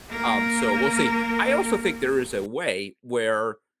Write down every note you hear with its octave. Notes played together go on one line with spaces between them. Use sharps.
A#3 A#4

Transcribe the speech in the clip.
Um, so we'll see. I also think there is a way where